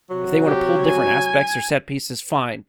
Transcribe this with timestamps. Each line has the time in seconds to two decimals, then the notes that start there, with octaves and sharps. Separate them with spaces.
0.10 C3 F#3 F#4
0.45 G4
0.83 G#5 G#6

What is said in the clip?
If they want to pull different aspects or set pieces, fine.